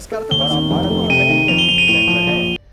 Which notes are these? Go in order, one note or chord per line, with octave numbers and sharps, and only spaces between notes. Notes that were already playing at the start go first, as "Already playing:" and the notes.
A4
D#2 G7
D#3
F1
A3
C3 D#7
D#3
F2 F7
G7
F2 F7
D#7
A2 F7
F3
A#1